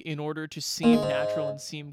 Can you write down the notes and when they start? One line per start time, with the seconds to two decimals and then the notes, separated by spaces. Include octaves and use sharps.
0.83 A#2
0.93 G#3
1.03 G#2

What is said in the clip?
in order to seem natural and seem